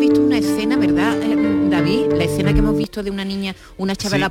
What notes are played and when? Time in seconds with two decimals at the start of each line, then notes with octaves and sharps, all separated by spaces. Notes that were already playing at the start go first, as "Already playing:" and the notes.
Already playing: D4 A4
0.10 A2
0.43 G3 D4
0.76 A2
1.10 G3 D4
1.37 C5
1.43 G2 A#4
1.76 D3 A3 A4 C5
2.10 G2
2.44 D3 A3 A#4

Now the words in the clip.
visto una escena, ¿verdad, eh, David? La escena que hemos visto de una niña, una chavala Sí.